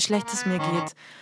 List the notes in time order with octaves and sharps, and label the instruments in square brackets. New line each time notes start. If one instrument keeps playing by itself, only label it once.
[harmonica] A#3
A#3
B3
[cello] D#3 [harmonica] C#4
[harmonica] C#4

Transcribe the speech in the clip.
schlecht es mir geht.